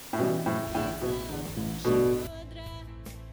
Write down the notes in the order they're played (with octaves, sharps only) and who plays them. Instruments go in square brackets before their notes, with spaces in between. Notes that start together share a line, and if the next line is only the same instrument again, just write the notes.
[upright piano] A2
[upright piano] B2 [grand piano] E3 G3 C#4
[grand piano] F#1 [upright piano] A2
[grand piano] E2 D3 [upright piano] A2
[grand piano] F#1 [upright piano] B2
[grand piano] E2 D3
A1
[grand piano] G2 D3 A3 D4 [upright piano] B2